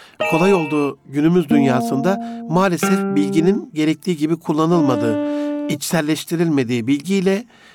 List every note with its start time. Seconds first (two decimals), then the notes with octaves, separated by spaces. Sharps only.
0.21 A#4 D#5 G#5 D7 E7 F7
1.51 A#3
2.83 G3
4.73 D4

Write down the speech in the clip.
kolay olduğu günümüz dünyasında maalesef bilginin gerektiği gibi kullanılmadığı, içselleştirilmediği, bilgiyle